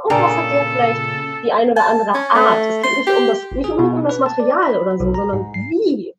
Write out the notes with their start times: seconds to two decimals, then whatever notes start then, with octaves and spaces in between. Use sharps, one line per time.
0.10 A#2 C#3 D4 A4 A#4 G5
1.76 A5
2.15 C#4
2.35 A3
2.83 C6
3.07 G4
3.52 G#1
3.64 G#4
3.79 B2
4.09 B4
4.26 A5
4.40 D5
4.63 B5
5.00 B1
5.14 A#5
5.33 G#2
5.54 C7